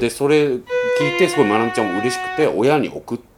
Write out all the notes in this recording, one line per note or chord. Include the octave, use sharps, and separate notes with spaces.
B4
F4
F#4